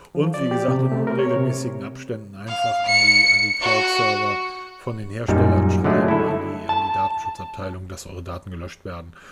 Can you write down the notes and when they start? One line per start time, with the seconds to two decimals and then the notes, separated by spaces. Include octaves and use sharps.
0.15 F3
0.34 D5
0.51 G4
0.68 C3
0.92 A3
1.07 A#4
1.19 C#5
1.37 C3
2.48 F5
2.87 C#7
3.62 F#4
5.28 F#2 A#2 G3 D#4
5.84 D3 F#3 G#3 A3
6.08 E4 A4
6.69 A5